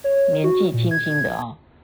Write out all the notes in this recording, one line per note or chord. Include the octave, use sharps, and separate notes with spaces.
C#5
F#4
A#2
G#6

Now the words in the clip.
年纪轻轻的啊，